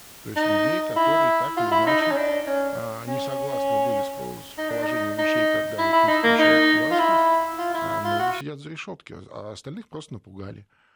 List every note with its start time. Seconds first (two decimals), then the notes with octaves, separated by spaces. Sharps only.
0.36 D#4
0.96 E4
1.57 F4
1.72 E4
1.87 D#4
2.01 D#4
2.11 C#4
2.17 D4
2.47 C#4
3.08 C#4
4.58 D#4
4.70 D4
4.82 D#4
5.19 D#4
5.78 E4
5.93 E4
6.08 D#4
6.23 A#3
6.39 D#4
6.91 F4
6.99 E4
7.59 F4
7.74 E4
7.89 E4
8.05 F4
8.19 F#4